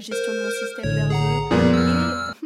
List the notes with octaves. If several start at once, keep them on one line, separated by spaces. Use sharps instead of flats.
A#4 C5
A#1 A2 D3 C#5
G#4 F#5 A#5
F2 A#2 F3 G3 B3 G#4
E6 F6